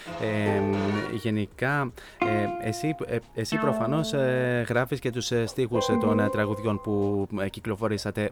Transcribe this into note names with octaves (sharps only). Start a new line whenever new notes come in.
G#2 E3
G4 A4
F#2 A2 F3
D#4 F#4 A#4
F4
A3
B4 C5 G5 C6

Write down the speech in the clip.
Ε, γενικά, ε, εσύ, ε, εσύ προφανώς ε, γράφεις και τους ε, στιχους των τραγουδιών που κυκλοφορήσατε